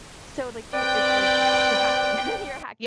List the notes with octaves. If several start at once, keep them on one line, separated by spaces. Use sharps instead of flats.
C4 B4 D5 G5